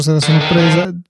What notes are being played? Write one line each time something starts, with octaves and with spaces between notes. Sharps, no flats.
D3
D#3
F3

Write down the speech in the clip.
se la sono presa,